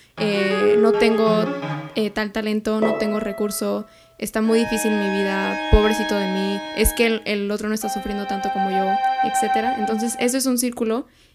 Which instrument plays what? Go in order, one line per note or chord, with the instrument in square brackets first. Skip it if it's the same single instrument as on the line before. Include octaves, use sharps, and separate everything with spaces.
[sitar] E2
F#4
G#4
A3
G#3
G#4
F3
C#4
D3
[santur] E5 E6
[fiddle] D#4 G#5
[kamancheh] C4 G5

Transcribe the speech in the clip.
eh, no tengo eh, tal talento, no tengo recurso, está muy difícil mi vida, pobrecito de mí, es que el, otro no está sufriendo tanto como yo, etc. Entonces eso es un círculo